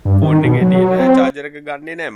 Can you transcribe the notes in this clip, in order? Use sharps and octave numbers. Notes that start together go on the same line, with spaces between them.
G2
D#3
B2
F#3
C4